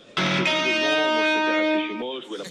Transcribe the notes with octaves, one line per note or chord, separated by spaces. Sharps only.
F#3 E4
D#4